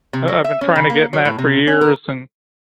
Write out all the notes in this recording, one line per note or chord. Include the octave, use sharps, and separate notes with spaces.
C3
F#3
E5
C#4
C#3
A#3
F#3
A2
C3
C#4
A#4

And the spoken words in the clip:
I've been trying to get in that for years, and